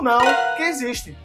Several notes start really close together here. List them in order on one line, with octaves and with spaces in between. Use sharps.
A#4 B4 F#5 F5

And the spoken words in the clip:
não que existe.